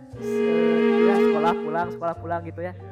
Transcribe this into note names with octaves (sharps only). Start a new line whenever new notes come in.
A#3 G#4